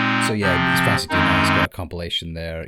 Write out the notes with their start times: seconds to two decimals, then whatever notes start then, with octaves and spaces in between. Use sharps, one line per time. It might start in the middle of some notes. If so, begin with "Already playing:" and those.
Already playing: A#2 G#3 C4 D#4
0.41 C3 F3 C4
1.09 F#2 D#3 G#3 C4 D#4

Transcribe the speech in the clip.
So yeah, he's fancy doing that. He's got a compilation there.